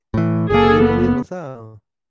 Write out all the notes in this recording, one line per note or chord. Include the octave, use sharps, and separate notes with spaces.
A2 E3
F#1 A#3 G#4 A4
B3